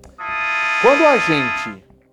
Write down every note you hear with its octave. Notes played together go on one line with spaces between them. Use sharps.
E4 F4 A5 D#6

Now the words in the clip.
Quando o agente